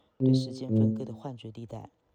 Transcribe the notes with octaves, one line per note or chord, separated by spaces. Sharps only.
C3
A2